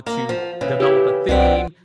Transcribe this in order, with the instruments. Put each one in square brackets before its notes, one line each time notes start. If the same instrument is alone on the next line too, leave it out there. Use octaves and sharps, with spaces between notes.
[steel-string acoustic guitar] A#3
F3
C#3 E3
[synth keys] E4 G4
[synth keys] C2 B6 [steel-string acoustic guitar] B2 D3 C4
[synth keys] D7